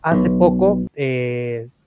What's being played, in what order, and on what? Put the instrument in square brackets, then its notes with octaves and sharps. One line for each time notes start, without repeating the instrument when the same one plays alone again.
[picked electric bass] B1